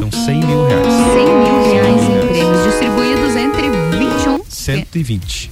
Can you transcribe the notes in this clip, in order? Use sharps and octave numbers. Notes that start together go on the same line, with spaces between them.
A#3
B3
C#4
A#3
B3
F#3
G#3
G#3
B3
G#3
A#3
B3
B3
D#4
F#4
G#4
B4
G#4
A#4
G#4
B4
A#4
D#4
B3
C#4